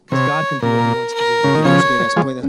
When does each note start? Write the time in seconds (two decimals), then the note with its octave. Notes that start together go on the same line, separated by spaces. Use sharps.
0.12 C3 C#5
0.62 A#2 A#4
1.14 A#4
1.44 C#3
1.55 D#3
1.65 C#3 F3 C#5
2.16 F3 G#3